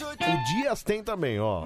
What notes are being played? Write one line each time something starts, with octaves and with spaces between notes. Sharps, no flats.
F4 A5